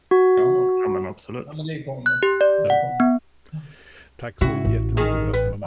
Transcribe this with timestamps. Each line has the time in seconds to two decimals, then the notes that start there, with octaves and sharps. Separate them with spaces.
0.11 F#4
2.06 F#6
2.23 G4
2.41 D5
2.70 F#5
3.00 B3
4.41 C#3 E4 F#4
4.65 A1
4.97 D#3 G#4
5.34 B3